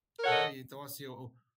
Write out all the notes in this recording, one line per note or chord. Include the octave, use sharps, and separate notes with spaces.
A4 A#4 C#5 D#5 F#5